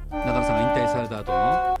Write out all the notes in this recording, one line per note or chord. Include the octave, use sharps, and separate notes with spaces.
D4 G5
F#4 C5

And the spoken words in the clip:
中野さんが引退された後の